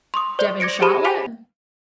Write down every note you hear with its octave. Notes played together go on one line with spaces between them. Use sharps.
C6 C#6 D#6
C5 D5 F7
D6 G#6 A#6 C#7 D7
G4 G#4 C5 A5 B5 D#7
G#5 A5 D6 B6 D#7 F7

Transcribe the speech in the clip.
Devon Charlotte.